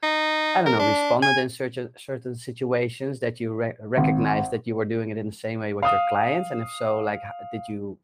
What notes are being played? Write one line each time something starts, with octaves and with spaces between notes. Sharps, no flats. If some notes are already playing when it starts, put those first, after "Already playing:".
D#4
A#4
D4
G#5
G#1
F5 D#6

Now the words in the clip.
I don't know responded in certain certain situations that you re- recognize that you were doing it in the same way with your clients and if so like did you